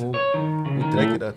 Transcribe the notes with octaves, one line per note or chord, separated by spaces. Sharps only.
C#5
D#3
C#3
D#3
A3